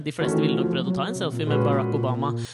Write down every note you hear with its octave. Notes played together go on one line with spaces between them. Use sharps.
D#3 E3 A3 C#4 F#4
F3
F#3
F#3
C3
A#2
A#2 G#3 C#4 F#4 B4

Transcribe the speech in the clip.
De fleste ville nok prøvd å ta en selfie med Barack Obama.